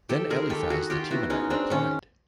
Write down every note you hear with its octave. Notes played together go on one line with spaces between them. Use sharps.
D#3 G4 A4
G#3 G#4 A#4
D#3 G4 A4
D#3 F#4 G#4
D#3 F4 G4
B3 E4 F#4
G#3 C#4 D#4
G#3 C4 D4
D#3 C#4